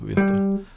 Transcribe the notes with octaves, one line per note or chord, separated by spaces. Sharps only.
G3